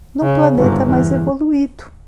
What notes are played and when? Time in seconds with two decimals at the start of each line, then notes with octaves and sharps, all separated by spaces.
0.22 C#3
0.56 G1 G#2
0.85 E2